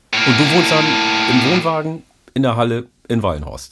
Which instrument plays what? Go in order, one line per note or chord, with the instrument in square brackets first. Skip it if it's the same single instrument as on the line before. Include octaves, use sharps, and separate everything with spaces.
[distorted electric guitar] A2 A#3